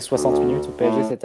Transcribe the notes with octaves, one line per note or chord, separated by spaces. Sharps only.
D2
A2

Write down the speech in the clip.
60 minutes au PSG cette